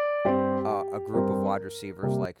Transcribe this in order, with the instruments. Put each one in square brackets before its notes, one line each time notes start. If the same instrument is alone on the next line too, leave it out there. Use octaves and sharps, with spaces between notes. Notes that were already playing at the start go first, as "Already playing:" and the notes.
Already playing: [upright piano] D5
G2 G3 C4 G4
G2 G3 C4 A#4
C3 G3 A#3